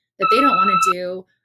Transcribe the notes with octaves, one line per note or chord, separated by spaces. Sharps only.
E6